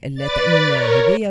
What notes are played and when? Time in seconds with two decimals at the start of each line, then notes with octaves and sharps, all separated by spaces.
0.15 B4 D5 A6
0.69 A#4 C#5